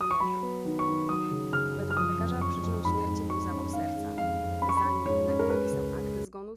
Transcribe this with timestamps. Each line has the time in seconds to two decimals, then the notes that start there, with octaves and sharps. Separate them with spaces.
0.01 D#6
0.11 C#6
0.20 F#3 B5
0.42 B3
0.65 D#3
0.79 C#6
0.87 D#3
1.09 F#3 D#6
1.31 C#3
1.53 C#3 F6
1.75 F#2
1.90 F6
1.97 F3 D#6
2.19 F2
2.41 F2 C#6
2.63 F2
2.85 G#2 B5
3.07 G#2
3.29 G#2 C#6
3.51 C#4
3.73 D#3 F5
3.96 G#3
4.18 F2 F5
4.40 F2
4.62 C#4 B5
4.69 C#6
4.77 B5
4.84 C#4
5.06 G#2 C#5
5.28 C#4
5.39 A#4
5.50 G#3 B4
5.72 C#2
5.94 G#3